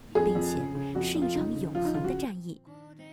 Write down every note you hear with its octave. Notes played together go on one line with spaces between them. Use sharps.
F2 G#4
F2
C#3
C#3
F2 F#4
F2
F4
C#3 D#4
C#3
F3 F4
D#4
C#3 F4
F#4